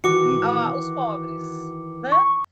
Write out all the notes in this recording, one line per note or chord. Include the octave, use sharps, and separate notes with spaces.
D#3 E3 F#4 D6 C#7
C#6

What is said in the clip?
uhum. a, os pobres, né?